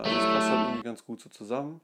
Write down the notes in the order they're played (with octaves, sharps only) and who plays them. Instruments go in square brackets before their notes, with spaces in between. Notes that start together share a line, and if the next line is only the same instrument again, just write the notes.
[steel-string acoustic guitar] F#3 G3 E4 [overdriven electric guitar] A3